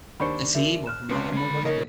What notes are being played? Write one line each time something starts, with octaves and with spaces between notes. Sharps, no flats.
D#2 D4 C5 B5 C#6 C#7
F#4 A#4 E5
F6 F#6 E7
C#2 C4 F#4 B4
G#3 B5
C#3 A#3 D#4 A#4 C#5 D#5